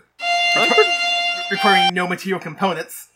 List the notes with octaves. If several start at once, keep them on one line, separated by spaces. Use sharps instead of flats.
F5
G5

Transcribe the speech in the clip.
that's, pretty, requiring no material components.